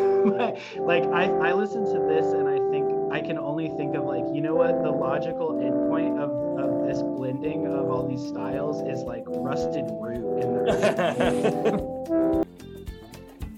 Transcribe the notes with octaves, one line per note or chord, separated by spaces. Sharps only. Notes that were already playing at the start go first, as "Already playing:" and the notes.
Already playing: B2 G3 G4
A4
F2 D3 F3 A3 G4
G2 D3 F3 G4
E2 D3 A3
E4
F2 D3 G3 E4
F2 E3 A3 C4
C4
B2 A3 D4
F2 D3 A3
D4
G2 E3 G3
A2 E3 G3
C4
F2 E3 A3 B3
A3
E2 B2 G3 B3
A3
E2 D3 G3 B3
C4
E2 C3 G3 E4